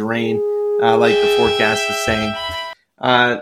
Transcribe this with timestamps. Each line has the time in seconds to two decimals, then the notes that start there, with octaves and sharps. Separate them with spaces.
0.16 G#4
1.04 E5 G5
2.35 B5